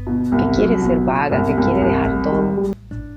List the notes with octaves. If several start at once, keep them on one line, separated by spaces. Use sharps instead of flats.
B2
C2
F#3
B2
B2
C2
C2
C2
G3
G3
G3